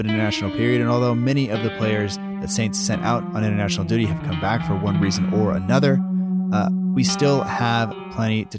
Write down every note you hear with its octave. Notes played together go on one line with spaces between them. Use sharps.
E4
D#4
D4
G3
G3
F3
E3
D#3
D3
D#3
E3
F3
E3
F3
F#3
G3
F#3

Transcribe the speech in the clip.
an international period, and although many of the players that Saints sent out on international duty have come back for one reason or another, uh, we still have plenty to